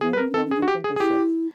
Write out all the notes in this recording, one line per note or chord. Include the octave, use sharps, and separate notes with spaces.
B3 G#4
B4
C4 A#4
C#4
C4 A4
C#4
G#4
D4
F#4
G4
G#4
G#4
E4 G4